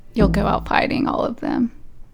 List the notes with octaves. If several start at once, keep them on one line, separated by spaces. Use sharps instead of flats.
A1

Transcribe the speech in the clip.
You'll go out fighting all of them.